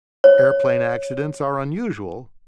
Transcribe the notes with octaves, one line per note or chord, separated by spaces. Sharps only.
C#5